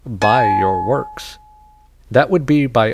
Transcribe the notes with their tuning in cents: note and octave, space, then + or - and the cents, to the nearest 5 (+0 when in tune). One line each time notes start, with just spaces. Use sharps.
G#5 +40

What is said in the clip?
by your works. That would be by